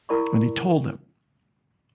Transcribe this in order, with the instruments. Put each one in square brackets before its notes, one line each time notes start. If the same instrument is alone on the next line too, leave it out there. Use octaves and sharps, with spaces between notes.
[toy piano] E4 A#4 D5 B5 C#6